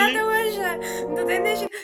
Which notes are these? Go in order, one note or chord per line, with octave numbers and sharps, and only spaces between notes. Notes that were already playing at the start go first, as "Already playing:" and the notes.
Already playing: A4
A#2 F#3
A#4
A#2 F3 A#4